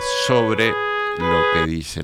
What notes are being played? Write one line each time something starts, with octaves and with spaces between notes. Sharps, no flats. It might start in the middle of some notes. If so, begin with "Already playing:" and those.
Already playing: B4 C#5
G#4
G#4 B4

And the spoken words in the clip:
sobre lo que dice